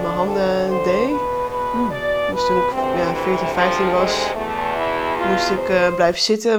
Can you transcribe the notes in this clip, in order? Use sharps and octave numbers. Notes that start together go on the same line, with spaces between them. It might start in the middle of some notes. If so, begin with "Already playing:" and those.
Already playing: F2 D3 D4
A4
C5
E2 B2 B4
B4
D5
B4
D2 C3 E3 C4
E3
F3
G#3
E2 B2 A3
E4
F4
C5